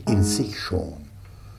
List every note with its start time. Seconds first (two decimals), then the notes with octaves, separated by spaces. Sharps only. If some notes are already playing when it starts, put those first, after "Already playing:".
0.07 G#2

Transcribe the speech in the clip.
in sich schon,